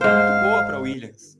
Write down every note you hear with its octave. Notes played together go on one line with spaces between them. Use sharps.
G#2 C5 F5